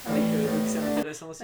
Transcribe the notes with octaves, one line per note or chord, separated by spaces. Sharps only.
A2 E3 G3
A2 G3 B3
D3 A3 D4